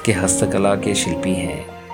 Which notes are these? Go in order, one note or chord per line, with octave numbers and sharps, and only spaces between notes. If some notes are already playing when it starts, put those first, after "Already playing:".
D#3 F#3 A#3 C#4
C4
D#3 F#3 C4 C#4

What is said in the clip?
के हस्तकला के शिल्पी हैं,